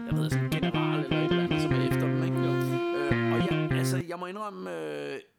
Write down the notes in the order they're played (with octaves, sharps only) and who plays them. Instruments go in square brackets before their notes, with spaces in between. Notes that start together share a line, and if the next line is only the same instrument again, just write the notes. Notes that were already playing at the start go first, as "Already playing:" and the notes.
Already playing: [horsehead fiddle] A#3
[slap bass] D#3
[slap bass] C3 [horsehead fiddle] C4
[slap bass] D#3
F3
[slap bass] D#3 [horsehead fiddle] F4
[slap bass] D#3 [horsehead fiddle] F4
[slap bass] F3
[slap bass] D#3 [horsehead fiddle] F4
[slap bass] C3
C3
[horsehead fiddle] F4
F4
[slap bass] A#2
F3
D#3
C3